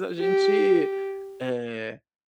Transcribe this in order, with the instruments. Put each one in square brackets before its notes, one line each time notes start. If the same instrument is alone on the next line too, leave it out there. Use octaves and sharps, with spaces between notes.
[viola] G4